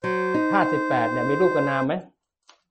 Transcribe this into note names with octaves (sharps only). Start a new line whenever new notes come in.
F#3 C5
D#4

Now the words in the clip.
ธาตุสิบแปดเนี่ยมีรูปกับนามไหม